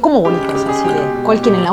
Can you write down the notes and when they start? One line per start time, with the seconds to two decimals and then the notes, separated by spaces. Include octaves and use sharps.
0.25 C#3 G#3 G4
0.55 C#3 G#3 G4
0.69 G#4
0.84 B2 G#3 G4
1.14 B2 G#3
1.43 A#2 G#3 G4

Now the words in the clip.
como bolitas, así de, ¿cuál quieren? ¿La